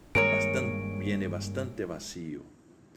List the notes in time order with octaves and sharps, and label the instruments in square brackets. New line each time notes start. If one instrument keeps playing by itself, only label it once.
[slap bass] G2 D#3 A#3 [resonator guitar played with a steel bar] G#3 A#4 C#5 [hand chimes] D7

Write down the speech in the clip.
bastante, viene bastante vacío